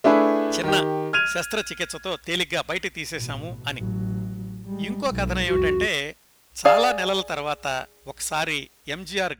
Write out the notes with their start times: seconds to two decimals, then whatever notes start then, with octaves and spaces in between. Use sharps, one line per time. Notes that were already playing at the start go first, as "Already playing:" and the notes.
0.04 A3 D4 E4 G#4 B4
0.64 D#3 G4
1.13 F6 G#6 D#7 F7
3.15 A1 B2
3.79 A1 F#3
4.66 G3 G#3
5.12 B1
5.48 C2 F2 F#4
6.65 G#4 D5 F5